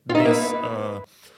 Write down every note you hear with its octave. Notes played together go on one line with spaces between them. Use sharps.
F4
D#4
E5
A#3
B4